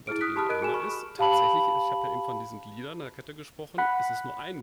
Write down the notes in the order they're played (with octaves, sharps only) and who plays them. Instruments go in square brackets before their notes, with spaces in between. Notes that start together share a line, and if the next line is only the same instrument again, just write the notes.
[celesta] E4 G#4 F6 D7
D#6 F6 F#6 B6
G4 A5 B5 D#6 F6
A#4 D#5 F#6 D7
F#4 G#4 G#5 E7
B5 C#6 F6
G4 F5 A5 B5 F#7
[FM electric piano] F#5 B5